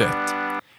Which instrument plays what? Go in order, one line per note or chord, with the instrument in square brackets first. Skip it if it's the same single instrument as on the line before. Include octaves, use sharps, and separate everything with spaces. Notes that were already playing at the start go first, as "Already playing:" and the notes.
Already playing: [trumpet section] G3 B3 D4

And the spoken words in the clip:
redet.